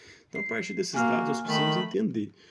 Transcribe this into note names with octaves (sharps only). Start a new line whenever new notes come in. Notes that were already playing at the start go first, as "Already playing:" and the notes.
C7
A#3 F#4 G#5 F6
D#3 A3 B5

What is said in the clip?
Então, a partir desses dados, nós precisamos entender